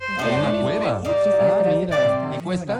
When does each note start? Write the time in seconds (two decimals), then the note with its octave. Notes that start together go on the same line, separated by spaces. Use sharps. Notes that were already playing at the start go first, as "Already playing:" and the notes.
Already playing: C5
0.19 A2 A3 D4
1.05 G3 A#3 D#4
1.91 C3 G3 C4 D5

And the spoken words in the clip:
Hay una Sí, cueva. sí, Ah, mira. ¿Y es cuesta?